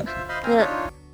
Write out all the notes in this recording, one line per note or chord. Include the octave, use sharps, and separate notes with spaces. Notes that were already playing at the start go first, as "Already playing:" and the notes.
F4 C5 E5
C5 D#5 F5 B5 C6
C4 A#4 C5 G#5 A#5
D4 D#4 F4 C#5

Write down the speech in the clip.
ね。